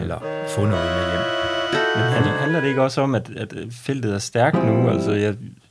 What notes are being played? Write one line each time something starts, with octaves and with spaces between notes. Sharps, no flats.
D#3 C#5
E4 F4 D#5 E5 F#5
F#4 A4 G6
D4 D#4 C5 G#6
B4
F3 G3 G#3 C4 E4 F4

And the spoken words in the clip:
eller få noget med hjem. Men handler, handler det ikke også om, at, at feltet er stærkt nu? Altså, jeg,